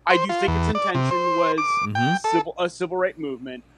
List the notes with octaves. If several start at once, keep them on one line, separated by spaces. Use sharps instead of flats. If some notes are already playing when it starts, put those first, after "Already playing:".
C5
F4
E2
D5
C3
C5
D6
G5
A4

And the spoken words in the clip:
I do think its intention was hmm civil a civil right movement.